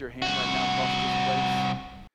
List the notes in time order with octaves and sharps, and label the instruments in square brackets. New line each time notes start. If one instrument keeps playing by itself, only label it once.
[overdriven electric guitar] C2 F#4